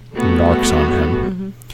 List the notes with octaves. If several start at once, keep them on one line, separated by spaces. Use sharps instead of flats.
G3 A3 B3 F#4 G#4